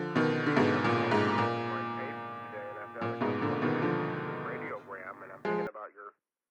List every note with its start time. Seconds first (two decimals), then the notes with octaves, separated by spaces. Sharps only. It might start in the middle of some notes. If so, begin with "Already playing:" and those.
Already playing: D3 F3
0.15 B2 D#3
0.46 D3
0.56 G#2 B2
0.84 A#2
1.11 G#2
1.38 A#2
3.01 A#2
3.21 G#2 B2
3.41 A#2 D3
3.62 B2 D#3
3.82 D3 F3
5.45 F3 G#3